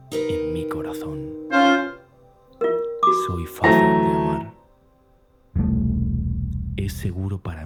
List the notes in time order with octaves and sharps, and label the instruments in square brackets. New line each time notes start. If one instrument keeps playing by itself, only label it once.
[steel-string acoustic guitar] D#4 A#4 B4
[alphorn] C#4 [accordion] F4 [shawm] C5
[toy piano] F4 A#4
F#4 D6
[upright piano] E3 F#3 A3 [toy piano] C5 C#5 G5 [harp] A#5
[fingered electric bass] E1 C2 G3 A3